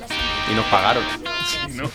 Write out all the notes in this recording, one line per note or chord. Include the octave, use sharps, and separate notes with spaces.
D#4 G4
F4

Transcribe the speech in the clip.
Y nos pagaron. Sí, ¿no?